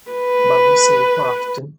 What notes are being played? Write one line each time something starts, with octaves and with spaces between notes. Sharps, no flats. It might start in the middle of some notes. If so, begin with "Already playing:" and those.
B4